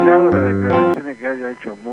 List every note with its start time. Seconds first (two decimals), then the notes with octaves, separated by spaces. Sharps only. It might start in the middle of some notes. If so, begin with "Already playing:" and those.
Already playing: F3 C4 F4
0.32 G2
0.70 F3 C4 F4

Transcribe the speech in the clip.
de lado las declaraciones que haya hecho